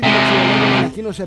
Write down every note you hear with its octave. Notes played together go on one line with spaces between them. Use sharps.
C3 G#3